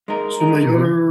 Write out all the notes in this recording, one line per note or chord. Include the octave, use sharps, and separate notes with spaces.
G#3 D#4 A#4
G#3 D#4 A#4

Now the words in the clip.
su mayor